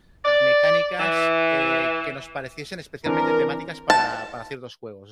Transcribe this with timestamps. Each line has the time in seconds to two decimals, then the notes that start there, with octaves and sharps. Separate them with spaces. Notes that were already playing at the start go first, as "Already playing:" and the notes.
0.25 D5
0.98 E3
3.06 E3 C4 D4 A#4
3.90 A5